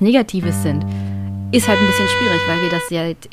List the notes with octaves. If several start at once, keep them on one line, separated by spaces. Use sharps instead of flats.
G2
B4